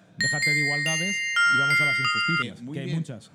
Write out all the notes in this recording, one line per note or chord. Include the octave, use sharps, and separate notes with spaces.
A#6
C7
F7
F6
C7
D#6